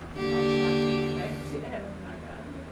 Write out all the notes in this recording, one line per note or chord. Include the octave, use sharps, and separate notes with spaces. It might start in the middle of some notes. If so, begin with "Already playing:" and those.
D3 A#3 G4